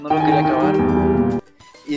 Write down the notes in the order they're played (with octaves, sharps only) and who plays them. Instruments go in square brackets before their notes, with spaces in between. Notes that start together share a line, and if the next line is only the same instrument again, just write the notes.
[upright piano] D#3 G5
G#5
D#3 G5
D#3
G3
E2
G3
A#2